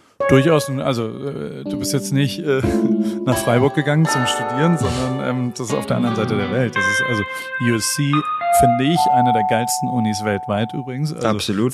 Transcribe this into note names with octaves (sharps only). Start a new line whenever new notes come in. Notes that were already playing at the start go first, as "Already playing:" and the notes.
C#5
G3 D4
G#3 A3 C#4 E4 F4
E4 G4 C#5
B2 D4 D#4 G#4 A4
D5
G#3 C#4
B1
F#3 G4
D#2 B2
F#3 B3
C5
D#6
F5
F#5 A5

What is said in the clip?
durchaus, also äh, du bist jetzt nicht äh, nach Freiburg gegangen zum Studieren, sondern ähm, das ist auf der anderen Seite der Welt. Das ist also USC finde ich eine der geilsten Unis weltweit übrigens. Also Absolut.